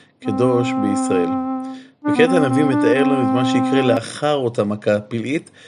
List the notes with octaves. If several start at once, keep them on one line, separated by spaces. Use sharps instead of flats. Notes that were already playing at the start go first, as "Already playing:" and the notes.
C4
D4
B3
C4
C4
D4
C4